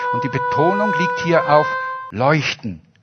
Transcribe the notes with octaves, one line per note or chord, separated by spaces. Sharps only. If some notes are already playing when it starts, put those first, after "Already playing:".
Already playing: B4
B4
C5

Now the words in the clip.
Und die Betonung liegt hier auf leuchten,